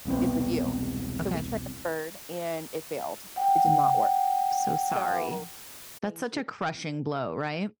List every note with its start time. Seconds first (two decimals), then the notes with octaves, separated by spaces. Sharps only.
0.05 E1 C2 B3 C4
3.36 F#5 G5